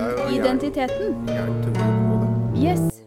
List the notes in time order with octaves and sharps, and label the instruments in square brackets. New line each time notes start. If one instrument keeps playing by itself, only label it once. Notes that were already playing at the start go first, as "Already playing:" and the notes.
[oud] C#4 G4
[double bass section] A#2 [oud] C#5
[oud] D3 D#5
F#3 A3
[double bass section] G2 E3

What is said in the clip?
ja, hjernen- identiteten. Hjernen tror jo på det. Yes.